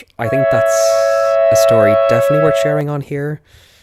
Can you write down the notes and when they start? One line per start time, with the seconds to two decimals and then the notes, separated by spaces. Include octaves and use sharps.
0.21 C#5 E5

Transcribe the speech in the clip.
I think that's a story definitely worth sharing on here.